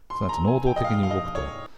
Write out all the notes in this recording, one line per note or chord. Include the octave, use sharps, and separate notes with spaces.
C6
C6
A#5
G#5
G5
D#5
F5
F5
D#5
C#5